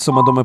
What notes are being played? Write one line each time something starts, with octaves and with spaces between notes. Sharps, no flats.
G5 B5 C6